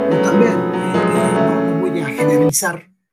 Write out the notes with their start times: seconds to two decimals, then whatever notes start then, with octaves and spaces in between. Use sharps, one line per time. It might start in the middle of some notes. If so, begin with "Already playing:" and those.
Already playing: G#3 A3 B3 C#4
0.11 F#3
0.32 F3
0.73 F#3
0.94 F3 G#3
1.15 F#3 A3
1.35 A3 C#4
2.18 B3 D4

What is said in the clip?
Y también, eh, eh, no, no voy a generalizar